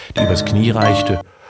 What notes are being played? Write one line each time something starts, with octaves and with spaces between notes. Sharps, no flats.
G#2 B2 D3 D5 D#5
D4 F5 C#6